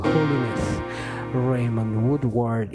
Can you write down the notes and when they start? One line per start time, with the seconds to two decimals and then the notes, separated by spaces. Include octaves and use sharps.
0.04 A#2 D#3 C4